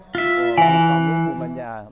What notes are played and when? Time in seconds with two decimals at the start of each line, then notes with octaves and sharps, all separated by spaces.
0.15 F4 E5
0.58 E3 E5 G#5